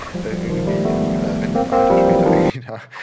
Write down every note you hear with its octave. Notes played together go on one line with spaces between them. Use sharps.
F3 G3
F3 G3
D#3 F3
G3 A3
A3 B3
A#3 C4
A#3 C4
F3 G3
E3 F#3
D#3 F3